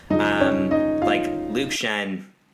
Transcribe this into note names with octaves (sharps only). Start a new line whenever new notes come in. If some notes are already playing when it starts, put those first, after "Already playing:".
F#2 C#3 F3 D#4 D#5
C#4 C#5
D#4 D#5
F4 F5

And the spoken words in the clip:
Um, like Luke Schenn,